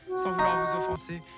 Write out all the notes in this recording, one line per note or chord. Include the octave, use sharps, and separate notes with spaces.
F#4
D#4